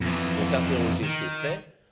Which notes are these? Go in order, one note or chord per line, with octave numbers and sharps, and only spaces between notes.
F2 E3
D#3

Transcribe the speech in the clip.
ont interrogé ce fait